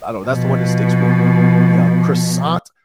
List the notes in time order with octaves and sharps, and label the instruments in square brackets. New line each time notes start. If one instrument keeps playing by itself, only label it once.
[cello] B2 F3